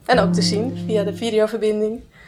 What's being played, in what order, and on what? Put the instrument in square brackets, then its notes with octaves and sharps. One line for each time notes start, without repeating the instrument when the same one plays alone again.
[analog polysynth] G#2 F3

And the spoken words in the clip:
En ook te zien via de videoverbinding.